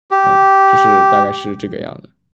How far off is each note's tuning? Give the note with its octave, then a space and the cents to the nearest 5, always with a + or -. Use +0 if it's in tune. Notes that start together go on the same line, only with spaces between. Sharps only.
G4 -10